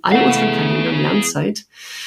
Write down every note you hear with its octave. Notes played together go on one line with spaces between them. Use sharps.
E2 A3 G#4 F5 F#5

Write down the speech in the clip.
all unseren Kalendern Lernzeit.